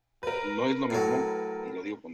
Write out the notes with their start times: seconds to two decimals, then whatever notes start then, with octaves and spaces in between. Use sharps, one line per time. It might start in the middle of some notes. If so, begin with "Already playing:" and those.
0.23 A#4 B4
0.90 A2 F#3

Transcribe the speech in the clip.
no es lo mismo, y lo digo con